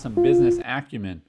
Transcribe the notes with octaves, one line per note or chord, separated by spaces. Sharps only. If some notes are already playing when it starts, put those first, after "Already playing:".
F4